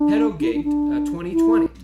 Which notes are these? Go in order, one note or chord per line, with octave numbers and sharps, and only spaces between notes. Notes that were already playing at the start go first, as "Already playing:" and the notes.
Already playing: D4
D4
E4
D4
D4
E4